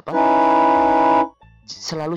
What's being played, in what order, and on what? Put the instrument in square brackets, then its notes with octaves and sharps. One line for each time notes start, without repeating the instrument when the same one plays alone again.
[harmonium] C#4 D#4 E4 B4